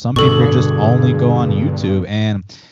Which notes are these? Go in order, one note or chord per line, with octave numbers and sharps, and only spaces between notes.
G2 B2 D3 G#4 A4 C#6